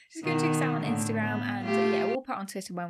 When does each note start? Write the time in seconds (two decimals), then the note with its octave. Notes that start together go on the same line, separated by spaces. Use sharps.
0.24 B2 D#3
0.82 A2 D3
1.22 B3
1.63 A3 F4 G4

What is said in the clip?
just go and check us out on Instagram, and yeah, we'll put on Twitter when